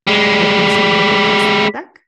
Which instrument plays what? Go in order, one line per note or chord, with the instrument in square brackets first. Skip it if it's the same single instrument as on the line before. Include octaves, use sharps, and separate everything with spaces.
[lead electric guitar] G3 G#3